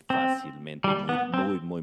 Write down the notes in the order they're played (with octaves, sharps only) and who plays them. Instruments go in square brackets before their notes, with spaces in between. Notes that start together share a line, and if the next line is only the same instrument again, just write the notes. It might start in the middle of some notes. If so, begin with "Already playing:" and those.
[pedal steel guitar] C4
G3
B3
C4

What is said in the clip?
fácilmente y muy, muy, muy,